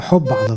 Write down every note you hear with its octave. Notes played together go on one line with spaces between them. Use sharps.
C5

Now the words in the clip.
حب على